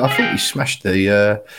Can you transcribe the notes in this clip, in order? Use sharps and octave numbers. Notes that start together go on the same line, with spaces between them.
G#4 E5 F5 G5 A#5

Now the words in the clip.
I think you smashed the uh,